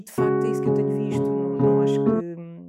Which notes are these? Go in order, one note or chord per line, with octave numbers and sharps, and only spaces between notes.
C#3 G#3 F#4
C#3 G#3
C#3 G#3
C#3 G#3
A3